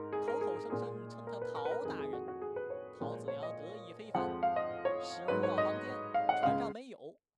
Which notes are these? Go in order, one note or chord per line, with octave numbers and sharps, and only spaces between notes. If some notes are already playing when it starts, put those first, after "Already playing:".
Already playing: G#2 A#4
G#4
A#4
G#4
G#4
A#2 G#3 G#4
A#4
B4
A#4
B4
A#4
F2 D#3 G#3 G#4
G#4
F#4
F#4
G#4
B4
C#5
A#2 F3 G#3
C#5
D#5
F2 F3 G#3 F#5
F5
D#5
C#5
G#2 F#3 B4
C#5
D#5
F5
F#5
C#2 C#3 G#3 F5